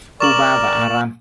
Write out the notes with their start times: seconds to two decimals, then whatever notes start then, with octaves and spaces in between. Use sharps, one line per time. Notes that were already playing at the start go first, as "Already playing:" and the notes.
0.20 A#4 D5 C#6 E7 F#7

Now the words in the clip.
Huba và Aram.